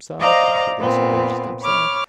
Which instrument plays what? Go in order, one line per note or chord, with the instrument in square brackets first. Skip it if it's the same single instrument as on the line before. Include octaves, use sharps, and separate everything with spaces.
[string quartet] C5 D5 D#5 F5 A#5
A#2 B3 C4
C#5 B5 D6 F6